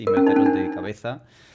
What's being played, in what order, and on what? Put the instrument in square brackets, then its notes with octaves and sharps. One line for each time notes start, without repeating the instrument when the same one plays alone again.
[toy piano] A#4
C#4
D#4
C#4
D4